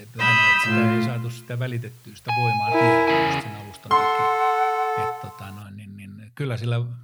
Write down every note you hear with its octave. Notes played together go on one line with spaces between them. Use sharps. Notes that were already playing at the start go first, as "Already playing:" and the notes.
B5 D#6 E6 G6
A2 F4
G#5
E4 A#4
E2 C#3 G#5
A4 F#5 C6